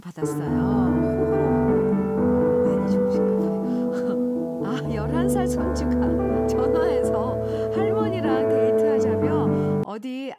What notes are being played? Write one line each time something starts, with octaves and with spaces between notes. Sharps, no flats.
D3 A4
E2
E2
D4
A3 E4
D3
G4
E2
G3 A4
G3 A4
E2 B4
A4
E2 B4
G3
B4
G3
G3 A4
E3
B3
B3
B3
E3
D3
D2
B3
D2
D2
B3
A2 E4
G4
A2 A4
A3 B4
A3 A4
A2
A2
A3
A2
A2
A2 E4
A3
A3
G2
D3
G3